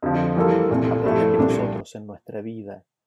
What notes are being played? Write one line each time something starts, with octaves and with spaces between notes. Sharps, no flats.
F2 D3 F3
E3 G3 A#3 F4 A4
C2 A#2 A3
G2 F3 A3 E4
C2 A#2 G3 D4